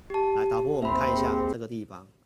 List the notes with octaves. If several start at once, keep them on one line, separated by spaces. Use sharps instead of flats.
G4 A5
D#2 C4 E5 B5
G#4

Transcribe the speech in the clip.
来导播，我们看一下这个地方。